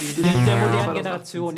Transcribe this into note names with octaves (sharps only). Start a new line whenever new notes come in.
F3
B2
A#2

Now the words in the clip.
Der, der modernen 2018. Generation.